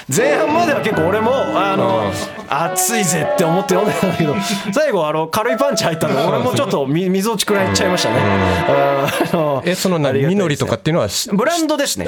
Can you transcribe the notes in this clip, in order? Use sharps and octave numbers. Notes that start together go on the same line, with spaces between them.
D#3 B3 E4 F#4 A4
F2 A#2 C#3 G4 G#4 E5 E7
G2 F#6
D3 D#3
B2 D5
F#4 C#5 F#5
C#4 D5 E5 G#5
E4 A4 F5
E5
D4 E4 F4 B4